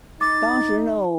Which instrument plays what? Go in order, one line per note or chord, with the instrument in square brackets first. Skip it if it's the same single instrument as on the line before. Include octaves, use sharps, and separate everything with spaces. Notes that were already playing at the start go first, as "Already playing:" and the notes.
[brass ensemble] D#4 [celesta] D6 [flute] A6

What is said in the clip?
当时呢，